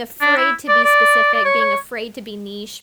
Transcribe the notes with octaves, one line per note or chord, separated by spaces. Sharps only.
D4
E4
D5
D5
D5
C#5
C#5